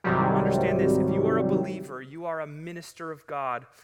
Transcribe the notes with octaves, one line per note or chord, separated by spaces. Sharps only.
C2 G#2 C3 D#3 F#3 G3